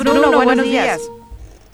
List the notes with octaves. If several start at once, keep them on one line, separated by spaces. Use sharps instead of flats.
A#4